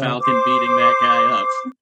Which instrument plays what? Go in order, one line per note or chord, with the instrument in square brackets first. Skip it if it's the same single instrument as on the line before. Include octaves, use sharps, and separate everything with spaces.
[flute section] C5 D6